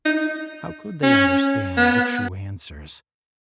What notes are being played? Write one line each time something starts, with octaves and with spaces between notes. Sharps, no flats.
D#4
C#4
B3